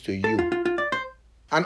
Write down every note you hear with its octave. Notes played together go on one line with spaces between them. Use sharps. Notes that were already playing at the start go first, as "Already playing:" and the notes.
A4
F4
F4
F4
D5
C5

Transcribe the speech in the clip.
to you. And